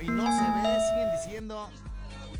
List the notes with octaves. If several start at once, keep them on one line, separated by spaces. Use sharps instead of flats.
A#3
G#5
A3
E5